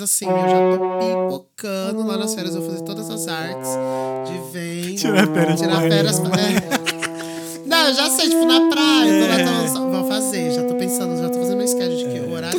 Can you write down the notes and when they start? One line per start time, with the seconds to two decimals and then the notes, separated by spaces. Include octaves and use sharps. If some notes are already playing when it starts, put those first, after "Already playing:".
0.24 F#3
0.76 F#3
1.83 A3
2.37 E3
3.42 C3
5.02 D#3
5.55 E3
6.08 F#3
6.61 E3
7.67 C4
8.21 E4
8.73 D#4
9.27 C4
10.33 B3